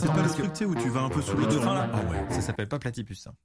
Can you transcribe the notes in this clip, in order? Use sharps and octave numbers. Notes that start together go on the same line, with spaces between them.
F3
D#3
A#2
F2
G2
A#2
A2
A#2
A#2
A2
G2
F2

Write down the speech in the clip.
C'est attends, pas le que truc, tu sais, où tu vas un peu sous Le dauphin, là Ah ouais, ouais. Ça ouais. s'appelle pas platypus ça.